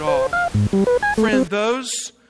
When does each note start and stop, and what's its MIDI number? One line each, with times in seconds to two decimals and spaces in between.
0.07 0.27 72
0.33 0.48 77
0.54 0.67 44
0.73 0.84 55
0.87 0.97 71
1.03 1.14 80
1.18 1.28 57
1.33 1.43 60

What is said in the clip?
all. Friend, those